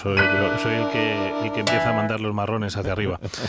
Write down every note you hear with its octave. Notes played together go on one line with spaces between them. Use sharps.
D4 E4 A#4 D5 F#6 B6 D#7
E3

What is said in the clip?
Soy, soy el que el que empieza a mandar los marrones hacia arriba.